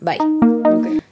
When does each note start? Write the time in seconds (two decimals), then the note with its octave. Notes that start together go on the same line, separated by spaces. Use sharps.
0.20 D#4
0.42 A#3
0.65 D#4